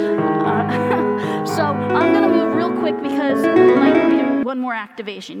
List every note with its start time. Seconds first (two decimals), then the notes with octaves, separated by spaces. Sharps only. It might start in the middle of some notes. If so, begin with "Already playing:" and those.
Already playing: G#3 E4
0.18 D#3
0.45 G#2
0.71 B3
0.97 G#3
1.23 D#3
1.49 G#2
1.74 B3
1.90 F#4
2.00 C#4 E4
2.26 A3
2.53 B2
2.78 G#4
3.04 C#4
3.29 A3
3.44 E4
3.56 B2 F#4
3.68 B3
3.77 C#4
3.82 D#4 G#4
3.95 E4
4.08 C#4